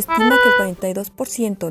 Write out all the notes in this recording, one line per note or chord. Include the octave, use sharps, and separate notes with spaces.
E4
A4
B4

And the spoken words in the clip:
estima que el 42%